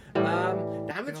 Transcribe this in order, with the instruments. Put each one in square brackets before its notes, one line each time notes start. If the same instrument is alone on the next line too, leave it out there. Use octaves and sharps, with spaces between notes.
[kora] A2 E3 G3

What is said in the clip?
Ähm, da haben wir jetzt Genau.